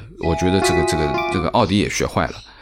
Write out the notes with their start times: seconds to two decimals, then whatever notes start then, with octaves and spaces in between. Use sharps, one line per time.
0.23 E5 G#5
0.62 F4 F#4 D#6 B6
1.14 F4 D6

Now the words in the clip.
我觉得这个这个这个奥迪也学坏了。